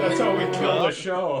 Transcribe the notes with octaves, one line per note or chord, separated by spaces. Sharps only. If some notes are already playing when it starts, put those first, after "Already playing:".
Already playing: C#3 F#3 A#3 E4
F#4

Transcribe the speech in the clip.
that's how we kill the show.